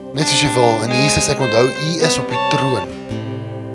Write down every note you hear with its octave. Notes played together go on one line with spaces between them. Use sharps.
D4
G#3 G#5
C5
B3
C#5 A5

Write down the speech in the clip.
net soos jy wil. En Jesus, ek onthou U is op die troon.